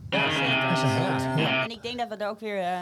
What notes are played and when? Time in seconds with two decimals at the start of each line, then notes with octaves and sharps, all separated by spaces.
0.14 C#3
0.25 D#3
0.36 C#3
0.47 C3
1.38 A2
1.46 C3